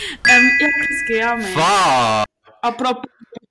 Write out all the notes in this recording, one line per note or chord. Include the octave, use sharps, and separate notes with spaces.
G#6 B6 D#7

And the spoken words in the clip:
Ähm, ich habe kein GA mehr. fuck, Apropos